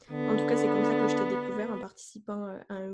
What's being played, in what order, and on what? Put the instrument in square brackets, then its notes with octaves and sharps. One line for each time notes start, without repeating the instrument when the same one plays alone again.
[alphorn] D3 [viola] B3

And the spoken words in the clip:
En tout cas, c'est comme ça que je t'ai découvert en participant euh, à un